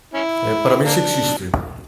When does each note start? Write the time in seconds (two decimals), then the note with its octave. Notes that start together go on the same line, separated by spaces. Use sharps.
0.14 C#4 E4
0.85 A#3 D4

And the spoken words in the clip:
Eh, para mí sí existe